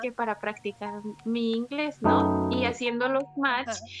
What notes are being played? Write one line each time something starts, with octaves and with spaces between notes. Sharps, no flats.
F#2 A3 D#4 B4 G5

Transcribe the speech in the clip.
que para practicar mi inglés, ¿no? Y haciendo los match, Ajá.